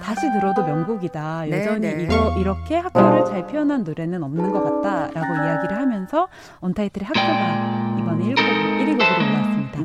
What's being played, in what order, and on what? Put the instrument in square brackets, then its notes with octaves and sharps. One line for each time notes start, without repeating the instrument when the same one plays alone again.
[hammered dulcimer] G5
B3
[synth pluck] E2 F5 C#6
[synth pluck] B2 G3 [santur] F3 G#3 D4
[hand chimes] D#4 G#4 B4 A5
C#4 D#4 D5 D6
C#4 G5 A#5 F#6 A6 A#6
D5 G#5 E6 F#6 G#6 A6
[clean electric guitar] A#2 G#3 D5 G5
G#3 C4 D#4 A4 A#4
A4 B4 C5 E5 A5
G#3 A#3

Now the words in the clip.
다시 들어도 명곡이다. 네, 여전히 네네. 이거 이렇게 학교를 잘 표현한 노래는 없는 것 같다라고 이야기를 하면서 언타이틀의 학교가 이번에 1곡, 1위 곡으로 올랐습니다.